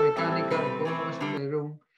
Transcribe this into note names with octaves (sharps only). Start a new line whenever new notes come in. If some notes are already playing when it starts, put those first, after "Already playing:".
Already playing: A4
A2 E3 G3 C4
B2 G3 C4 B4
E3 A3 C4
D3 G3